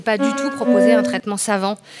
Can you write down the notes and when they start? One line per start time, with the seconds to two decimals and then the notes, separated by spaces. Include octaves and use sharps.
0.19 C#4 C#5
0.59 C#5
0.64 B3 D5